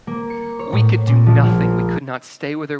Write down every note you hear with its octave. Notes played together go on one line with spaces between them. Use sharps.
A#3
C#7
C#5
A2
A#2
F3
A#1